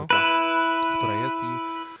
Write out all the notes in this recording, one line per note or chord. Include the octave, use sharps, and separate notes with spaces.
E4 B4